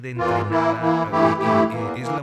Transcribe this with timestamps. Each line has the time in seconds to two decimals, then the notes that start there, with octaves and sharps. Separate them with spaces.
0.17 E2 E3 A#3 F4
0.48 E3 A#3 E4
0.78 E3 A#3 E4
1.09 G2 E3 A3 E4 G4
1.39 G2 E3 A3 E4 G4
1.69 E2 E3 A#3
2.00 E3 A#3